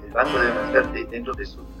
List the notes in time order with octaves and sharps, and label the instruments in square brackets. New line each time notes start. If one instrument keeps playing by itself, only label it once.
[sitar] F2 D3 [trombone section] F3 B3 D4 [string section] C4